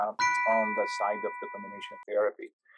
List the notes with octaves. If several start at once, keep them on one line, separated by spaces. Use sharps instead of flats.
B5 F#6 B6 D7